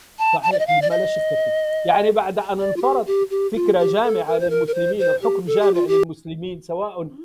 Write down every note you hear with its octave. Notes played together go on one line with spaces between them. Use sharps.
A5
A5
D5
D#5
F5
D5
D#5
D5
F4
G4
G4
G4
F4
G4
A4
A#4
C5
A#4
A#4
C5
C5
G4
A4
G4
F4
G4